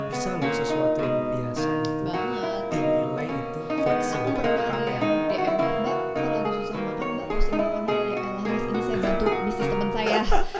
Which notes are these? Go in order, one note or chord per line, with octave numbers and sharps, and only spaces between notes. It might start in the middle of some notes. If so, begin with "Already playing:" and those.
Already playing: C#3 G#3
B3
A#2 A#3 C#4
D#4
B2 G#3
D#3 A#3
A#2 A#3 F#4
E4
B2 F#3 A#3 D#4
B3
B2 A#3 C#4
D#4
C#4
D#3 G#3 B3
B3
C#4
B3
A#2 G#3 A#3
A#3
A#3
B3
D#3 G#3 D#4
E4
F#4
E4
C#3 E3 A#3 E4
F#4
C#3 F#3 A#3 D#4
G#4
D#3 F#3 A#3 B4
C#5
A#2 G#3 G#4
D#4
E4
B2 G#3 G#4
F#4
B2 A#3 G#4
F#4
A#2 A#3 E4
G#4
F#4
C#3 F#3 A#3 A#4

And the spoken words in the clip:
bisa loh sesuatu yang biasa itu Banget. dinilai itu flexing. Aku pernah ada pamer. yang DM, Mbak, Nah. kok lagi susah makan, Mbak posting makanan. Ya elah Mas, ini saya bantu bisnis teman saya.